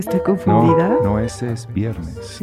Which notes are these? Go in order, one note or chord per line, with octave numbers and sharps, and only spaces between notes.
E4 B4 E5
E5
G#4 G#5
B4 B5
E4 B4